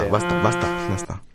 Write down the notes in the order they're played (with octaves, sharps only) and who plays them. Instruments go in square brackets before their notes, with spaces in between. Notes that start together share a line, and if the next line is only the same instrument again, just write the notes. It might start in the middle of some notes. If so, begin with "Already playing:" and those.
[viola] F3